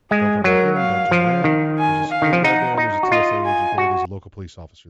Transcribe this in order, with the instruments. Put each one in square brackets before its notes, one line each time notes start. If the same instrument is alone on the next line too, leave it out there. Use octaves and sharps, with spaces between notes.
[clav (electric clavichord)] G#3 [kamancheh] G#4
[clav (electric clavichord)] F#3 [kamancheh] A#4
[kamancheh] F5
[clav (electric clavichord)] F3
D#3
[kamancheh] G#5
F5
[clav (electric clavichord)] D#3
F3
[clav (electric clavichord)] D#4 [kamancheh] F#5
[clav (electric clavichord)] D#4
F#4
[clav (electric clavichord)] F4 [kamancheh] D#5
[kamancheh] G#5
[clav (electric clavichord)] F#4